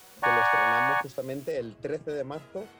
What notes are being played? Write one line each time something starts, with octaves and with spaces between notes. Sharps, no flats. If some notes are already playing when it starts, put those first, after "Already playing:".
D5 F#5 G#5 A#5 C#6